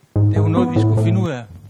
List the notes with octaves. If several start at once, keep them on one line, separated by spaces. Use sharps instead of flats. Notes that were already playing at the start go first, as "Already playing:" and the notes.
G#2
G#2
B3
A2
A2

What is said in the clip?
det var noget, vi skulle finde ud af.